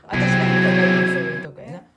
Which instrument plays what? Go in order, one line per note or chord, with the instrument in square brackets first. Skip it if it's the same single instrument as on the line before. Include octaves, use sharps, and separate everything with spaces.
[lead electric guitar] E2 C4 [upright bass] C3 [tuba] F#3 [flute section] G#6